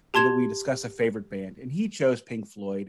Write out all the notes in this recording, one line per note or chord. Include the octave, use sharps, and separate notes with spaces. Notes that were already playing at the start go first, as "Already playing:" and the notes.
G4 A5 C6 G#6 E7